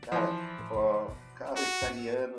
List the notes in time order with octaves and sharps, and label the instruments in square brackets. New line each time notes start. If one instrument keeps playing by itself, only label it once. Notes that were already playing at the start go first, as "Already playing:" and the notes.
[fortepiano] E3 F3
[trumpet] F#4